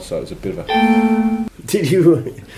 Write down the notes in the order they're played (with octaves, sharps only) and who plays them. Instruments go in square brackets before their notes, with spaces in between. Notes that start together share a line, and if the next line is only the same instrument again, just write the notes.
[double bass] A3 A#3 [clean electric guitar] A4 G5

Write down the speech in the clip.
So it was a bit of a. Did you